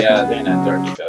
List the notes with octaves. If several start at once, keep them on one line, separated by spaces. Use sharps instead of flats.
C#2 B3 B4
G#4
C#3 F#3 F#4
G#4